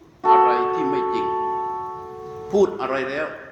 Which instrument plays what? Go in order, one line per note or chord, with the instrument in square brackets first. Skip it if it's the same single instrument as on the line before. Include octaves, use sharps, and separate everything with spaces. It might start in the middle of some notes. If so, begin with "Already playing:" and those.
[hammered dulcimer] F#4 A4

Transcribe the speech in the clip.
อะไรที่ไม่จริงพูดอะไรแล้ว